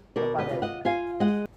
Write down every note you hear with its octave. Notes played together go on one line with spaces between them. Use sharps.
B2 A#4 D5
B4 D#5
F4
D#5 F#5
F4 F5 G#5
G#3 D#5 F#5